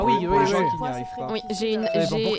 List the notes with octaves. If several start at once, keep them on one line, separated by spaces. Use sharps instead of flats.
A#5
F#5
E5